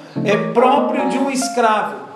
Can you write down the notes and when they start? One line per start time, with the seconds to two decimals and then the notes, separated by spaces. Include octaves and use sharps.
0.16 C#3 F3 A3 C4 D4 D#4
0.31 E3 A3 A#4 C#5 D6
0.59 G#4 A#4 C#5 D5 F5 G#5
0.77 A3 B3 A#4 C5 D#5
0.99 F#4 D5 G#5 A#5
1.42 F5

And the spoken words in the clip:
é, próprio de um escravo.